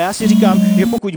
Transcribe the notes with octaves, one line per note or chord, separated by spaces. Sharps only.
G3 A3
F#3 G#3
A#3